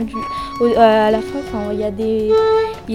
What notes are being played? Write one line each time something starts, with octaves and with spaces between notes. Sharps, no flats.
C#6
F#4
A4